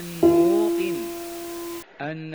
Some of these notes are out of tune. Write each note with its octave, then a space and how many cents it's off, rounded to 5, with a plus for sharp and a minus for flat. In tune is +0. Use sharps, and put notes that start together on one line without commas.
F4 -40